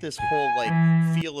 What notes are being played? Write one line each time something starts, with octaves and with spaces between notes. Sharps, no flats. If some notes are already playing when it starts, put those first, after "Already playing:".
G#5
E3